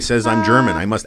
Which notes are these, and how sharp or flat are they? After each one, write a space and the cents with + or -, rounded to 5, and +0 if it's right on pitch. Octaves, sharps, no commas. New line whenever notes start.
D#4 +45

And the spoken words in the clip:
says I'm German. I must